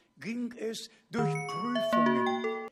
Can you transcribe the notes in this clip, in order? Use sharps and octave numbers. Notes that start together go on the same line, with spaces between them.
D#3
C#7
C#6
E5
A#3
F#4
G5
A4